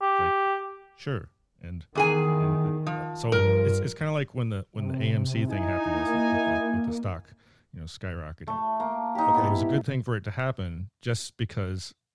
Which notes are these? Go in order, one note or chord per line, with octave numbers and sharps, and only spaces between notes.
G4
E2 D#3 G#4 G#5
F3
G2 F3 A#4
C3
D#4 E4 G#5
A#3
A3
A#3
D#4 G4
B3 E4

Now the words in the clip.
It's like sure, and and it, uh, so it's it's kind of like when the when the AMC thing happened with with the with the stock, you know, skyrocketing. Okay. It was a good thing for it to happen, just because